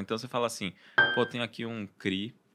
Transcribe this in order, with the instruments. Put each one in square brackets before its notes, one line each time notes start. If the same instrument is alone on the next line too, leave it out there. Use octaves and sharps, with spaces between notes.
[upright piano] G6